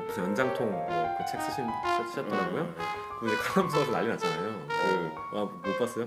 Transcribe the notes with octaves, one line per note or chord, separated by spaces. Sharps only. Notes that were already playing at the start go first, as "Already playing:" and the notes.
Already playing: A4
A#4
C5
G4 C#5
D#5
F5
F4 F5
G5
F#5
D#4 G5
G#5
B5
F4 C6
F#4
G#4 C6
C6
D6
B4
D6
C#6
C6
A4 B5
A4
A#4
C#6
C5 C#6